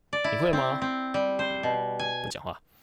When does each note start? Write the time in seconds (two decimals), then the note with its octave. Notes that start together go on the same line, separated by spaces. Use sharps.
0.13 D5
0.24 E4
0.53 C4
0.82 C4
1.14 G3
1.39 C5
1.63 B2
1.99 G#5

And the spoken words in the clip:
你会吗？嗯，不讲话。